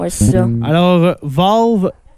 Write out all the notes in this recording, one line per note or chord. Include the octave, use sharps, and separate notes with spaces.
G#2
C3
A#2